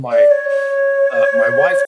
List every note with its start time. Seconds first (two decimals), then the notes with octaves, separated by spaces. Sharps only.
0.11 D5
0.31 C#5
0.50 C#5